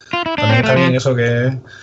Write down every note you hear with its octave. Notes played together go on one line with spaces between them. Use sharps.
F4
E4
D4
C4
A3
F3